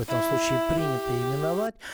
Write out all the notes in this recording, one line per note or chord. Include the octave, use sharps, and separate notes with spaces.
E4
G4